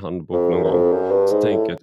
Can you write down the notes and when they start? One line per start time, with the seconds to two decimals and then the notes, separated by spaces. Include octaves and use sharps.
0.33 F2
0.53 F#2
0.64 F#2
0.72 F2
0.92 F#2
1.11 G2
1.31 G#2
1.51 A2